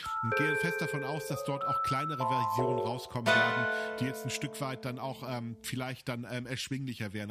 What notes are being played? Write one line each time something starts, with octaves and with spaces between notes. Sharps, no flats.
A5 E6 F6
G#4 A4 C5 G6 D7
C#5 F#5 D#6
E6
C5 E5 A5 B5 C6
F#4 G#4 A#4 C#5 E5 F#5
A3 F4 B4 D#5 F#5 A5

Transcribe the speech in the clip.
Und gehe fest davon aus, dass dort auch kleinere Versionen rauskommen werden, die jetzt ein Stück weit dann auch ähm, vielleicht dann ähm, erschwinglicher werden.